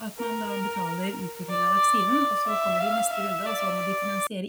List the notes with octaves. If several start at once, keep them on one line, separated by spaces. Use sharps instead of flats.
A#4
D5
E5
F5
E5
D5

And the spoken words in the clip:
at man da betaler utvikling av vaksinen, og så kommer du i neste runde, og så må de finansiere